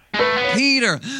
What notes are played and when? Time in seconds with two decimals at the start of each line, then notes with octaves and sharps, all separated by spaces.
0.14 G#3
0.19 A3 B4
0.36 B3
0.44 C#5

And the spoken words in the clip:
Peter,